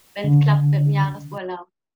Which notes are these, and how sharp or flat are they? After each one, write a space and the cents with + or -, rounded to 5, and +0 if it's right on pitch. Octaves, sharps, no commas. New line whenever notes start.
D3 -25